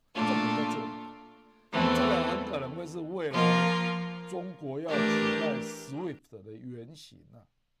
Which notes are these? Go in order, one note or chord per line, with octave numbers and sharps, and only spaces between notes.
A#2 A3 D4 F4
E2 E3 A3 C4
F3 A#3 F4 A#4
E3 A3 D4 G4 A#4